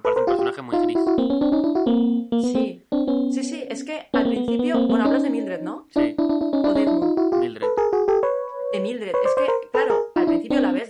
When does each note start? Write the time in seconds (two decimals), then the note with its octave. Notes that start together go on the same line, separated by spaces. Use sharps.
0.05 A4 B4
0.16 A#4 C5
0.27 F4 G4
0.39 F4 G4
0.72 D#4 F4
0.95 E4 F#4
1.07 E4 F#4
1.18 A#3 C4
1.30 B3 C#4
1.41 C4 D4
1.52 C#4 D#4
1.64 D4 E4
1.75 E4 F#4
1.86 A#3 C4
2.32 A#3
2.44 B3
2.55 A#3 C4
2.92 C4 D4
3.07 B3 C#4
4.14 B3 C#4
4.25 A#3 C4
4.36 B3
4.48 A#3
4.59 B3
4.74 A#3 C4
4.89 A#3 C4
5.05 C#4 D#4
5.96 D4 E4
6.18 D4 E4
6.29 D4 E4
6.41 D4 E4
6.53 C#4 D#4
6.64 D4 E4
6.75 C#4 D#4
6.87 D4 E4
7.02 D#4 F4
7.17 E4 F#4
7.32 F4 G4
7.62 A4 B4
7.77 G#4 A#4
7.93 F#4 G#4
8.08 G4 A4
8.23 B4 C#5
9.14 B4 C#5
9.25 C5 D5
9.37 C5 D5
9.48 A#4 C5
9.75 A4 B4
9.90 G#4 A#4
10.16 D#4 F4
10.27 D4 E4
10.50 C4 D4